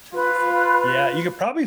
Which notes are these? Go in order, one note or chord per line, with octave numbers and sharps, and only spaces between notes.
F4 B4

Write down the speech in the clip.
trees here? Yeah, you could probably